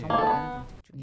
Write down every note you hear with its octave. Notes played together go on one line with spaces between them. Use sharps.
A#3
A4
B3